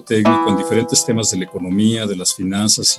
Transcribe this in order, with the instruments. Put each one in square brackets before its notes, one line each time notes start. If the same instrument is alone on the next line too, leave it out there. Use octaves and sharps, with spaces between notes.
[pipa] E3 B3 E4